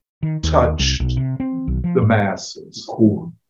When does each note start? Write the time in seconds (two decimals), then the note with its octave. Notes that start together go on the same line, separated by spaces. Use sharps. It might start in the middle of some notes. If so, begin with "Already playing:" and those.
0.23 D#3
0.44 D#2
0.79 C2
1.00 B1
1.17 C3
1.40 C4
1.68 B1
1.84 F3
2.02 G#2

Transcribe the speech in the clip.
touched the masses.